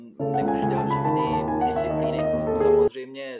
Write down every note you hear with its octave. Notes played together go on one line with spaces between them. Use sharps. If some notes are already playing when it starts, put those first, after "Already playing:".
C#3 A4
F#5
C#2
G#5
C#2 G#5
A5
C#2
B5
D#3 A5
B5
D#2
A5
D#3 G#5
F#5
D#2
E5
D#3 D#5
E5
D#3
D#5
D#2
A4
D#2
G#4